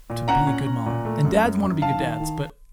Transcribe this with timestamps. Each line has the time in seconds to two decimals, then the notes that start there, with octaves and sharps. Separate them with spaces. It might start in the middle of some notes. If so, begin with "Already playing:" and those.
0.10 A#2
0.28 C#4 F#5 A#5
0.47 C#4
0.67 C#4
0.86 A#2
1.05 A3
1.25 F#2
1.43 F#2
1.63 F#2
1.82 D#3 F5 A5
2.00 D#3
2.20 D#3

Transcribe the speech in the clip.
to be a good mom, and dads want to be good dads, but